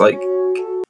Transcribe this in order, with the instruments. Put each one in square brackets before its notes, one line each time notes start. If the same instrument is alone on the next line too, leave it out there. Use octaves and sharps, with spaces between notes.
[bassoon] C#4 [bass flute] F#4
[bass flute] F#4 [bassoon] A4